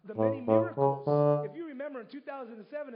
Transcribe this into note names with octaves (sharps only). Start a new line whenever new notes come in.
A2
A2
C#3
D3